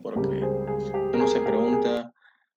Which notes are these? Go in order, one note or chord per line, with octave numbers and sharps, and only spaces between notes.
C#2 C#3 G3 C4 G4 A#4
G#4 C5
G#4
G4
A#4
G#4
G4 A#4
G#4